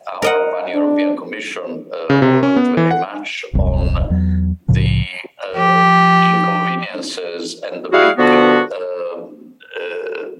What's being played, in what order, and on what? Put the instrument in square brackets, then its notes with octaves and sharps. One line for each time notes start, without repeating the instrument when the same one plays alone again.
[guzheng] A#4 D#5 F#5
[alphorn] D4
[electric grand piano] C#3
C3
C#4
B3
E3
F#5
[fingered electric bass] D#1 C2 F#2
E2 F#3
C2 A2 C#3 F3
[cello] F3 G4
[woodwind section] G3 E4 F#4 G#4 F5 F#5
D3 F3 B3 F#4